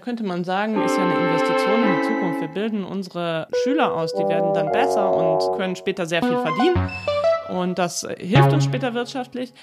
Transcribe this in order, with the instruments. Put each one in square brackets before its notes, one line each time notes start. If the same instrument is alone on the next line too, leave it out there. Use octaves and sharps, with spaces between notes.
[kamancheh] C4 A4 [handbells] D4 G4
[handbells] C#4 E4 B6
[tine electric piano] B4
[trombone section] G2 G3
[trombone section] F#2 [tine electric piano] F5
[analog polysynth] B3
C6
F#5
F#2
E7
D5
E5
[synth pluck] C#3